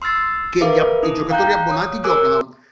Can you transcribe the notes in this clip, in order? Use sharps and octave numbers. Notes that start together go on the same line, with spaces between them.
C6 E6 F6 A6 C7
G#4 A#4 B4 E5 F5 D6
D#4 E4 D#6
F5 G5 A#5 F#6 G6
C#5 D#6
A#4 G#5 D6 E6 F#6